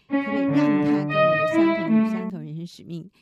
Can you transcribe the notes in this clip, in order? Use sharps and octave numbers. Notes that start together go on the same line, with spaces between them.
C#4
D3
D#5
E4
A3